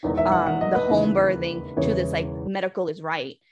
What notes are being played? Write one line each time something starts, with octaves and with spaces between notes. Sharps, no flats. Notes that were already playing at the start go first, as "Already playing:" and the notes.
E1 E2 D#3
E5
F#5
F#5
D#5
B4
D#2 C#3 E3
E1 E2 C#3 E3 C#5